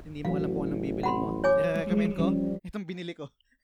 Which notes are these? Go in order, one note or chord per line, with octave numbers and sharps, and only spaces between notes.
A1 E3 F#3 F5
F#5 B5 C6
C#5 G#5 D6
G#3
F3 G3 C#4